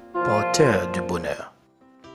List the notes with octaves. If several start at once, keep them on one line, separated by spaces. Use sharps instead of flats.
A#2 F3 F4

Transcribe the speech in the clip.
porteur du bonheur.